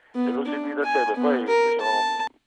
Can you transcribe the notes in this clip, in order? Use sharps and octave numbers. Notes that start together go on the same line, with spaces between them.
B3
D4
G#5
B3
A#4
A5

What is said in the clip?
e l'ho seguita sempre, poi mi sono